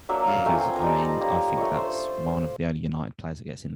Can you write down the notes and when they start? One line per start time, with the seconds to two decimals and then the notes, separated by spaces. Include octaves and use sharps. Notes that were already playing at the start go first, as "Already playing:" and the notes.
0.09 F#3 A#3 D4 E5
0.27 F5
0.46 A3 C4 F4 G#5
0.60 G5 G#5
0.76 A#5
0.83 G3 C4 D#4 A5
1.01 A#5
1.21 G3 A#3 C#4 F5
1.57 A3 D4 F4 C#5
1.76 C5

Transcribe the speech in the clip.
Mm. Because I mean, I think that's one of the only United players that gets in